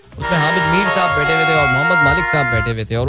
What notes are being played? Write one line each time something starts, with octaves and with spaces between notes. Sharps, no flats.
E3 G3 A#4
A4 C#5 D#5 F5
F#4 C#6
A#4
F4